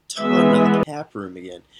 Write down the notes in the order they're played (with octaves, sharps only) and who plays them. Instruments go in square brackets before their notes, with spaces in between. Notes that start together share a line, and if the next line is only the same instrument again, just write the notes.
[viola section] E3 G#3 B3 E5